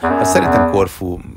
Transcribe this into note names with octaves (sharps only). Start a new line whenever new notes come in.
E2
F#2
F#2
E2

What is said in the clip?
Hát szerintem Korfu,